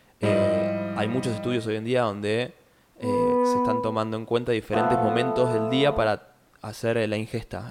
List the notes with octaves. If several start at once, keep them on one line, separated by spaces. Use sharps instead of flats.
G#2 F3 G3 E4 D#5
B3 B4
F3 A3 B3 A4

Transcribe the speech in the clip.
eh, hay muchos estudios hoy en día donde eh, se están tomando en cuenta diferentes momentos del día para hacer la ingesta.